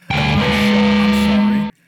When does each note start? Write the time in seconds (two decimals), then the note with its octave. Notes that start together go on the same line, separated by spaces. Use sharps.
0.11 D2 G5
0.37 G#3 B4